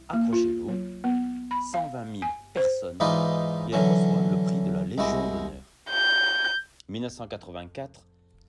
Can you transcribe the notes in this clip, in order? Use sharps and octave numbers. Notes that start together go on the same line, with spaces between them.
A#3
F4
F#3
B3
B5
F5
G#5
C5
G#2 E3 D#4 F4 B4 D5
D3 E3 F#3 C#4
C2 G#3 E4 F#4
G6